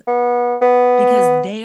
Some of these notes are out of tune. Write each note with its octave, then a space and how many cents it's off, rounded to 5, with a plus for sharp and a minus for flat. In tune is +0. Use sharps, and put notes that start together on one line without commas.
B3 -25
B3 +5